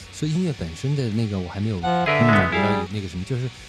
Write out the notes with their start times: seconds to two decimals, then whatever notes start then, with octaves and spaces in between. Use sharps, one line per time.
1.83 F3 F#5
2.06 D3 G#4 A#4 B4 E5
2.29 G#3 B3
2.52 G3 E4 G#4 F5